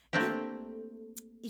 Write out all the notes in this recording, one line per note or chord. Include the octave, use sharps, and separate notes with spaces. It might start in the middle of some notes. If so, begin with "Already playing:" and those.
A3 A#3 C4 D4 G4